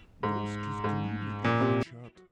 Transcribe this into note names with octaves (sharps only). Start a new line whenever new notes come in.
G#2
G#2
A#2
C3